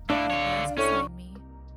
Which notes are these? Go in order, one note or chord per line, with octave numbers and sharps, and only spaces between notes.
A3 D4 E4 F5
D3 C#5
A2 C#4 C#6